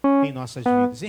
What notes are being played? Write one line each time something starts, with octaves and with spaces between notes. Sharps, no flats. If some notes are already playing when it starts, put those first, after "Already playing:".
C#4
B3